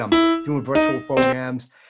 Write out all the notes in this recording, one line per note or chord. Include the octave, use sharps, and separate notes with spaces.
E4
D#4
C4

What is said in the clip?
I'm doing virtual programs.